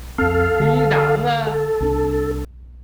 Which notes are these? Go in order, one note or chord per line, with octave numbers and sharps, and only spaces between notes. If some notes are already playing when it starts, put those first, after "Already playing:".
F2 C4 A4 F5
D3
A4
C2 C#4 D4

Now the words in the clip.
这一掌啊，